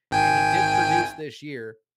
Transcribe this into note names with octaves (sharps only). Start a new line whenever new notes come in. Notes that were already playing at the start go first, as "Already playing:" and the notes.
G#1 G5 G#5